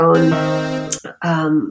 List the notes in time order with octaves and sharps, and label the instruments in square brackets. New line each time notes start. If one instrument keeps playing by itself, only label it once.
[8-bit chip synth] C4
[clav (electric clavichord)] D#3 E5